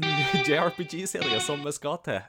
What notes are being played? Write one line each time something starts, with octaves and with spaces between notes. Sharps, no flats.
G4
F#4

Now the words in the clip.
JRPG-serie som vi skal til.